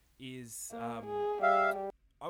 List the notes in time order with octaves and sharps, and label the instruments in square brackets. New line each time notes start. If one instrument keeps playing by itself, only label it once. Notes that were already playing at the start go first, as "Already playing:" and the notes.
[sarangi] A#3
G#4
[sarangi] G3 [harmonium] E5 F5